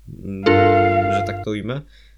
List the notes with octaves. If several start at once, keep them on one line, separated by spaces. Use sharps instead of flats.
G2 D4 F4 A4 A#4 F5 F6